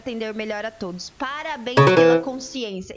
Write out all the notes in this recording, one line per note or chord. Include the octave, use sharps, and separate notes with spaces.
C#3
F#3
E3